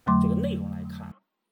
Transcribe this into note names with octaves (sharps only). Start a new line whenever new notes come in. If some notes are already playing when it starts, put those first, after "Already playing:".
F2 D3 F#3 A3 C6 D6